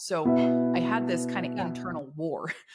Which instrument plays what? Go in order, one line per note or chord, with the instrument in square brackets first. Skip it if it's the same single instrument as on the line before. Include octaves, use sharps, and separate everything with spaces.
[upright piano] B2 B3 E4 B4 E5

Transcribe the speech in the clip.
So I had this kind of yeah. internal war